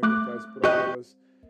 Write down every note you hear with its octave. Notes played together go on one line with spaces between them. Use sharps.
A3 D6 F#6
G4 D#5 C#6 F#6